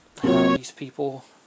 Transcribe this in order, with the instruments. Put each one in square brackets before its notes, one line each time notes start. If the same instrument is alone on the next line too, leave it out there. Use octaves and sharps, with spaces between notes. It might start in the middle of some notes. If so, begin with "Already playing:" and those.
[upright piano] C3 F#3 A#3 F4 [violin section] C#5